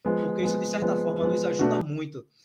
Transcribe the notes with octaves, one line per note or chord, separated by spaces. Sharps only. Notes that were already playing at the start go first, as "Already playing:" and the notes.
F3 G#3 B3
F3 G#3 B3
F3 G#3 B3
F3 G#3 B3
B2 A3 D4 F#4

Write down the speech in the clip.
Porque isso, de certa forma, nos ajuda muito.